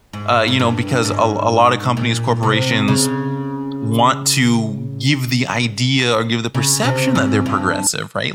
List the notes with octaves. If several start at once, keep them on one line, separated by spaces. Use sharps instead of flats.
G#2
G#2
G2
G#2
A#2
C3
C#3
C#3
C3
G#2
G2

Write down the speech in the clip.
uh, you know, because a, a lot of companies, corporations want to give the idea or give the perception that they're progressive, right?